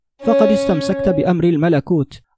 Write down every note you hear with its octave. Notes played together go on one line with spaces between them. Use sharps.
C#4